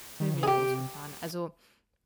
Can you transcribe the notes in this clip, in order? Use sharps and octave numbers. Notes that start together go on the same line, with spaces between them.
D#3
C#3
G#4
C3 G4